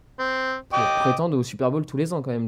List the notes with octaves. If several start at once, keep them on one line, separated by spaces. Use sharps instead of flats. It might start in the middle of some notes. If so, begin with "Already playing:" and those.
C4
D#5 G5 D6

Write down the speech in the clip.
pour prétendre au Super Bowl tous les ans quand même.